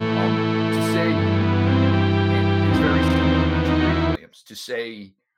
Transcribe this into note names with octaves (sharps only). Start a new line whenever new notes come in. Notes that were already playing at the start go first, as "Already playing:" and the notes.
Already playing: A2 E3 A3
A3
G2 E3 A3
B3
C4
G4
E2 D#3 C4
B3
C4
D#4
F#4
E4